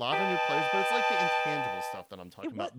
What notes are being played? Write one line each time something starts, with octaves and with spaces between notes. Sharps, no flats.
B4 D#5 G5 A5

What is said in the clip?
lot of new players, but it's like the intangible stuff that I'm talking wa- about.